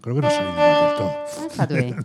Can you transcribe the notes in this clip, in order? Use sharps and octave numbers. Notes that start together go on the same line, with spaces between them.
D4
D4